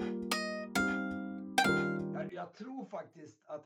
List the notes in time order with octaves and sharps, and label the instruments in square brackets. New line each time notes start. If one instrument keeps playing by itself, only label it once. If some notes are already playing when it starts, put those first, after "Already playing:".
Already playing: [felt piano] G3 A#3 F4
[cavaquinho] D#5
[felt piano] G3 C4 D#4 G4 [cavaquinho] F5
[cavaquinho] G5
[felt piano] D#3 G3 C#4 F4 A#4 [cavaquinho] F5